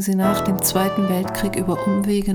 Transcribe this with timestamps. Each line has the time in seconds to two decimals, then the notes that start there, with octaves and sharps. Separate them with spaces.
0.22 E2 B2 A3 D4 E5
0.74 D5
1.24 A2 F#3 A3 E4
1.75 C5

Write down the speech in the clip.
sie nach dem Zweiten Weltkrieg über Umwege